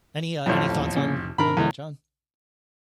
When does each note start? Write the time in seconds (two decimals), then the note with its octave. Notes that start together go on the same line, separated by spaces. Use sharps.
0.46 A1 F2
0.79 D#2
0.96 C#3 A#3 C#4
1.16 F1
1.38 G#2 D#3 D4 A#4 B5
1.57 D#1 E2 D3 G#3